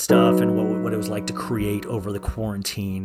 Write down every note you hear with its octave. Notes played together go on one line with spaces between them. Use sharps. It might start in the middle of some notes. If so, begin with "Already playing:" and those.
F#3 D#4 B4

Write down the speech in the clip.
stuff and what what it was like to create over the quarantine